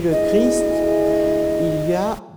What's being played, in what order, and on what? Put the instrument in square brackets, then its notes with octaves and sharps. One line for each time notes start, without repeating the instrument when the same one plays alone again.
[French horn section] D2 E4 G#4 [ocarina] D#5